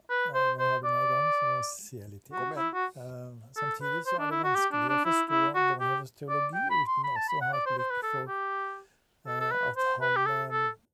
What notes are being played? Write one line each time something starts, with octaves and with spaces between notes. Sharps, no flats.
B4
C5
C5
D5
F#4
E4
F#4
A4
B4
C5
D4
E4
F#4
G4
D4
D4
E4
E4
F#4
G4
D5
G5
B5
C6
B5
A5
B5
F#5
D5
C5
C5
B4
A4
G4
A4
A4
B4
C5
B4
G4
A4
A4